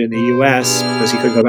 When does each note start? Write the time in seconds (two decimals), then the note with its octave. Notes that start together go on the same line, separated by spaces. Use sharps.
0.14 B2 C5
0.58 B3 D4 E4 G4 G#4 F6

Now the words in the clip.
in the U.S. because he couldn't go